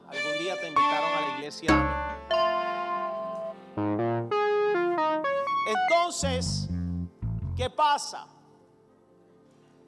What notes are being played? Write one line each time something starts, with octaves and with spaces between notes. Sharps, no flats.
D5
D4 C#6
C#2 D4 D#4 C#5 E6
F4 E5 C6
G#2
A#2
G#4
F4
D#4
C#5
C#6
F#5
C7
F2
G1
F2
A1
F1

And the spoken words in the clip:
Algún día te invitaron a la iglesia a mí. Entonces, ¿qué pasa?